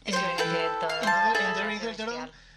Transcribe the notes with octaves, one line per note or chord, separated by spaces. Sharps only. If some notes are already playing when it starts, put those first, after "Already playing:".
G4 C5
E4 A4 B4 G5
F5
C5 A5
G#4 A4 E5 B5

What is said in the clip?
Eh, Es que Benicio del Toro, Entonces, entonces es Benicio del Toro...